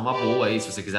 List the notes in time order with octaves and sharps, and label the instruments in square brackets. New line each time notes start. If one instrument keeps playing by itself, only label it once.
[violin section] G4 B4 D5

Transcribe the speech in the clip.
uma boa aí, se você quiser